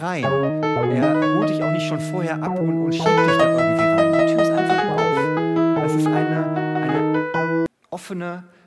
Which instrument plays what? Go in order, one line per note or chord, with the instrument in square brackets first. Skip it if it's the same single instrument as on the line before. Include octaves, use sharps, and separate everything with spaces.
[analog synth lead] C#3 [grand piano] C#5
[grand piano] D#5
[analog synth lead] D#3
[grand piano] A4
[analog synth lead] B2
[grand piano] G#4
[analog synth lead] D#3 [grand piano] D#5
[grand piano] B4
C#5
D#5
E5
[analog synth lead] F#3
E3
E3
[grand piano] A4
B4
C#5
D#5
E5
E5
D#5
E5
D#5
D#5
F#4
F#4
G#4
[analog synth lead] D#3
[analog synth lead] E3 [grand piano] A4
[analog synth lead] C#3 [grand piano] B4
[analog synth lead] D#3
[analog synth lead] E3 [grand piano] G#4
[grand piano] E4
[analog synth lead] D#3 [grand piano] A4
[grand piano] G#4
F#4
E4
F#4
F#4
G#4
A4
B4
[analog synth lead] E3 [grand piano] B4